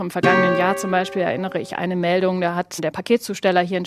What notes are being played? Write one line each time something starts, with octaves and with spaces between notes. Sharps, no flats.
G4 C#5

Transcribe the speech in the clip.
Im vergangenen Jahr zum Beispiel erinnere ich eine Meldung, da hat der Paketzusteller hier in